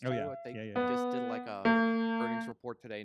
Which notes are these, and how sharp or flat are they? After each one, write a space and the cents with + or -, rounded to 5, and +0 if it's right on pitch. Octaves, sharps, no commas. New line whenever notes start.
E5 +40
B3 +0
A#3 -45